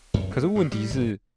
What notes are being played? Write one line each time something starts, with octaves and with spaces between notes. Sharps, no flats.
F#2
A3
G2
G3
G1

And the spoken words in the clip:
可是问题是，